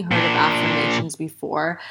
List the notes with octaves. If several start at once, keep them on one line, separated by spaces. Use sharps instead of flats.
A#2 D4